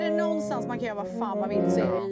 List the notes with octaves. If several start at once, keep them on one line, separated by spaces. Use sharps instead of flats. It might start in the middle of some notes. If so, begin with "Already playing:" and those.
Already playing: G#3
F#2 C#3 F3
F#3
A#3
G#3
A#3
F#2 F3 G#3
F#3
F#3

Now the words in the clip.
det någonstans man kan göra vad fan man vill så är Ja. det